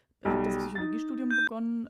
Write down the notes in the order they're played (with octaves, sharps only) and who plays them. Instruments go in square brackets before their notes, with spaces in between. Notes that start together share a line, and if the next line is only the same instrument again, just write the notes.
[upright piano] B1 G3
D#4 A6
[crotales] G6